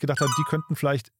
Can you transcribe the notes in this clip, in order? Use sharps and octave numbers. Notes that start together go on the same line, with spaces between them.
B5 D6 D#6 F#6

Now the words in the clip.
gedacht habe, die könnten vielleicht